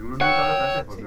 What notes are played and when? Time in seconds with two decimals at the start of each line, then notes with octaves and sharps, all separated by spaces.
0.21 C#5 F#5 G5 E6